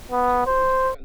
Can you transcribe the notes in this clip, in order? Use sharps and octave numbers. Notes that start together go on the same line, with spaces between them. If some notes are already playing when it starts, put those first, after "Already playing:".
B3
C5